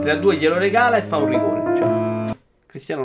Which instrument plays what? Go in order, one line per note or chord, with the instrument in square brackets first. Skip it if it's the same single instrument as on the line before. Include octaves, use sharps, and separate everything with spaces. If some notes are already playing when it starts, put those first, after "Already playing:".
Already playing: [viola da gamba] F#2 [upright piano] D4
[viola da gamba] G#2
[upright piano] D#4
E4
F4
[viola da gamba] A2 [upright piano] E4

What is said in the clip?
3-2 glielo regala e fa un rigore, cioè Cristiano